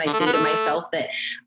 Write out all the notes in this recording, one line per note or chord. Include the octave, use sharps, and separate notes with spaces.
D3
A3
F3
B3
A3